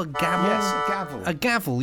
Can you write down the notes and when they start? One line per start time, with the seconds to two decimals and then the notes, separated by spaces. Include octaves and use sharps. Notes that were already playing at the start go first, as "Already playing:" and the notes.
0.15 A4 D5 F#5 B5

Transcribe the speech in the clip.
A gavel? Yes, a gavel. A gavel.